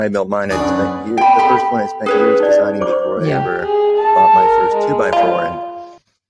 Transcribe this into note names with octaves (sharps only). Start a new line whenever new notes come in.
F#2 C#4 D4 G#4 B4 D5 F#5
G5 B5
G4 A4 B5
C#4 G#4 B4 C#5
D#4 D5
C5 D6
G4
G#4
A5
A#4
G#3
F4